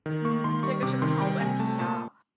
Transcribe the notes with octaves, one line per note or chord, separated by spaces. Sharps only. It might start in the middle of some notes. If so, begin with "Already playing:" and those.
D#3
A#3 C#6
D#3 C6
G3 C#6
C3 D6
D#3 C6
G3 G5
C3 G#5
A3 A5
A#2 A5